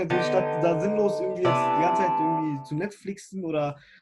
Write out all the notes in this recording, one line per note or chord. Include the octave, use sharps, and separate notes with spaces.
D3 B3 D#4 G4
C3 E3 B3 D4